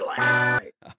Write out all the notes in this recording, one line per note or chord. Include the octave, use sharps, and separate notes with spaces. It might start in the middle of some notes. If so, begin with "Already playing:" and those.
B2 B3 D4